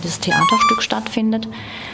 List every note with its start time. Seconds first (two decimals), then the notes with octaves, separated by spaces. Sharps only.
0.30 G#5
0.40 C#6
0.50 C6
0.60 D6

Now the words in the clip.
das Theaterstück stattfindet.